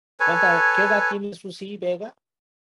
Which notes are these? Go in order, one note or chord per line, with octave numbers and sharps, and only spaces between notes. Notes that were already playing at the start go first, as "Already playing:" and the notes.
A4 B4 C#5 G#5